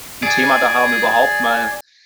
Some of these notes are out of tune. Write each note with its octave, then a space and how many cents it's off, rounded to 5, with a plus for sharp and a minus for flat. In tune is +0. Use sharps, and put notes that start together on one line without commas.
G#4 +5 D5 +0